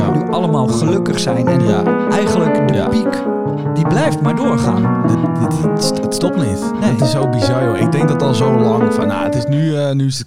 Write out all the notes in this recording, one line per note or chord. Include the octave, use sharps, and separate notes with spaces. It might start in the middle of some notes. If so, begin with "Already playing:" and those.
Already playing: F3 A#3
F#4
A3
A3
A#2
F3
G#3
C4
F3
G#3
B3
G#3
A3
D4
G3
B3
C#4
G#3
D3
D3
D#3
D#3
A#3
A#3
F#3
B2
E3
E3
D#3
G#3
C4
G#3
C#4
G#3
A#3
A#3
D#4
F#4
C#4
F4
E3
B3
A3
A3
G#4
B3
D4
D4
D4